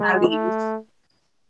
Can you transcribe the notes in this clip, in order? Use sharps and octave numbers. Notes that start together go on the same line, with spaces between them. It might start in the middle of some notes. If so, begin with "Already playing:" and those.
Already playing: G#3
A3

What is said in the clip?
nasionalis.